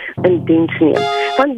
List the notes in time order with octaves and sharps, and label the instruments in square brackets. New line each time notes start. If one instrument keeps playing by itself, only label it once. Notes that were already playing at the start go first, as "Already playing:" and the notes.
[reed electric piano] G#2 C3 F3
[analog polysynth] G#4 [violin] F5